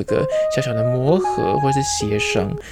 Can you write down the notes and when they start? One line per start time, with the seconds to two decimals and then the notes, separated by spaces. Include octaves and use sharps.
0.08 C5
0.32 D#5
1.08 F#4
1.24 G#5
2.00 G#4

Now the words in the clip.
一个小小的磨合或者是协商，